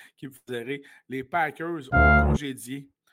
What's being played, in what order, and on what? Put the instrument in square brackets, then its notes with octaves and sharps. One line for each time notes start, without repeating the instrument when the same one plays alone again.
[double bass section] D2 [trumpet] F5